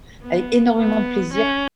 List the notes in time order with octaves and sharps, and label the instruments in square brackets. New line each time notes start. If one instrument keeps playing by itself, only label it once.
[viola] B3
B3
C#4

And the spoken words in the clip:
avec énormément de plaisir